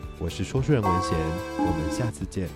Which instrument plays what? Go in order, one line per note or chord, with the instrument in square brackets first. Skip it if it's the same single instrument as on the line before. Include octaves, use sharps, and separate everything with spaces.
[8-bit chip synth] D#2
[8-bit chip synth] E4 C5 [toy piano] F#5 A#5 C#6
[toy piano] D4 D#4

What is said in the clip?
我是说书人文贤，我们下次见。